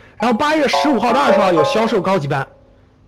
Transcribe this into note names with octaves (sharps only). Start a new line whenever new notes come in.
G#5
G4 C#5 F5 F#5 A5 B5
D#4 F#4 G#4 E5
G4 B4 C#5 D5 G#5 A#5
C5 C#5 D#5 G#5 C6 D#6